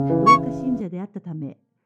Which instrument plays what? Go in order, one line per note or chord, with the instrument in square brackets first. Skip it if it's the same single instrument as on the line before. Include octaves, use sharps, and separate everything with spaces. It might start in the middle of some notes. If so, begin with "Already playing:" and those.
Already playing: [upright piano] C#3
E3
[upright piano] E3 [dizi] C#6